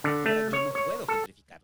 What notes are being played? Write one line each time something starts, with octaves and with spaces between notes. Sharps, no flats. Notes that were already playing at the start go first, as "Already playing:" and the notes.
D3
A3
C#5
C#5
A4